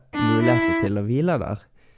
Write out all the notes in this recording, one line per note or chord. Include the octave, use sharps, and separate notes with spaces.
D4
E4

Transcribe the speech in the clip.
muligheter til å hvile der.